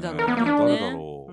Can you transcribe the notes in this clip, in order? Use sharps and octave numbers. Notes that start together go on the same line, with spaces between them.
A#4
B3
A#3
D4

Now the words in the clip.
誰だろうっていうね誰だろう。